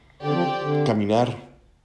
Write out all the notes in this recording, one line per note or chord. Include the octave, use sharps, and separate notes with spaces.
D3 C4 G4 D5 G5
F3
D3
D3